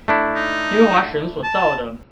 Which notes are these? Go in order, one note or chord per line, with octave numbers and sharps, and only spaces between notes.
A3 D4 E4
D#4
A5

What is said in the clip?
耶和华神所造的。